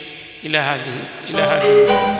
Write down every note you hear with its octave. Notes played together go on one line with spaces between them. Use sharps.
G3
G#4
G#3 B4 G5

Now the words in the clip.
إلى هذه إلى هذا المعنى.